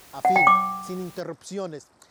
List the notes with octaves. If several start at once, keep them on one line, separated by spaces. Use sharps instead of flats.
F#5
G5
D6